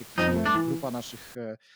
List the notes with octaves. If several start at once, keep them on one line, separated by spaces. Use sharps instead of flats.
F2 D#4
A3
D4
E3